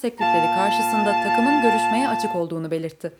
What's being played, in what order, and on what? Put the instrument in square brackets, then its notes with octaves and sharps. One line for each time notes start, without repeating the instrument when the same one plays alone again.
[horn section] A#2 F5 A5